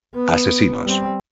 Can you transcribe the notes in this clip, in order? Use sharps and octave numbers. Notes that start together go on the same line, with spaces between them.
B3
G3 C4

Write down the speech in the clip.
Asesinos.